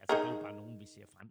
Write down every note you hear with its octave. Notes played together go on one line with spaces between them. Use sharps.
D#4 G#4 A#4